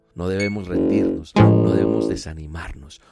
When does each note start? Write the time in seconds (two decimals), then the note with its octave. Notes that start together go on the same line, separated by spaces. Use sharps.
0.40 C#7
0.73 F#1
1.36 A1 A2 F3 G#3